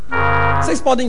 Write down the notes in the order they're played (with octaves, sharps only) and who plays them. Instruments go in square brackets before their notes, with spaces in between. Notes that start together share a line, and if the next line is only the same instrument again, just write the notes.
[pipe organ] F2 C#3 A#4